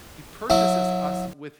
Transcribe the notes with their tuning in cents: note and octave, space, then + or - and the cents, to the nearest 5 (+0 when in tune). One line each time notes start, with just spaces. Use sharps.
F#3 -25 E4 +0